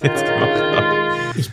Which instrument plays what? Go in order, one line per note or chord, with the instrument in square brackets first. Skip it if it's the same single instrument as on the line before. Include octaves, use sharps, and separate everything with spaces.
[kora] D#3 [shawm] F4
[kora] C#3
D#3
C#3
D#3
G#3
G#3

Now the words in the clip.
jetzt gemacht habe. Ich